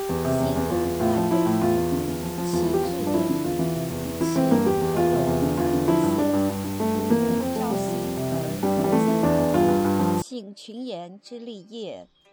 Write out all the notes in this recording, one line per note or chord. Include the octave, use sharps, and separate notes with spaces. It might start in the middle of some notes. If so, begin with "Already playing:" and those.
Already playing: G4
E2
C3
E2
E2
E2 F4
E2
A2 F4
F3
F3 E4
A2
E2 F4
E2
D3
E2
F3
F3
E2 F4
E4
F3
G4
F3 F4
G2
D4
F3 E4
D3
E2 F4
E3
C3
E2
E3
E3 E4
E3 C4
G2 A#3
E2 G4
E2
E2 F4
C3
E2
D3
E2 F4
D3
F3 E4
G2
G2 D4
G2
G2
G2
G2 A3
G2
A3
E3 A#3
F2
F2 C4
F2 A3
C3 G3
F3
F2
C3
E3
G2
G2 G3
E3
G3
E3 A3
E3
E2 D4
E2
G2 F4
G2
G2
F3